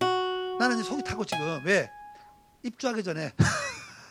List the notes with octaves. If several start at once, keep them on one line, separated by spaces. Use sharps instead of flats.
F#4
G#5